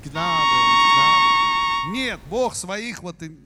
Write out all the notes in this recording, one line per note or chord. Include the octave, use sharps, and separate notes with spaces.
A#5 C#6